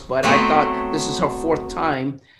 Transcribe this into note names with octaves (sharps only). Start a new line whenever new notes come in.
F#3 A3 B3 C4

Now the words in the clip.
But I thought this is her fourth time,